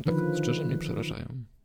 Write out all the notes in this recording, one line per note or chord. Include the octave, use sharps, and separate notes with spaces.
D3 D#3 F3 B4